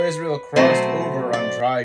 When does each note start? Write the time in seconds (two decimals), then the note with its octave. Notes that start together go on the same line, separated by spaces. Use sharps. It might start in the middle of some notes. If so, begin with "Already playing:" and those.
Already playing: B4
0.56 B2 F#3 A3 C4 C5
1.33 D5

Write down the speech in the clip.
Israel crossed over on dry